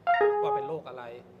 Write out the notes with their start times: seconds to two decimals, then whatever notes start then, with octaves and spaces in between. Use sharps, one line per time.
0.07 F5
0.14 A#5
0.21 G#4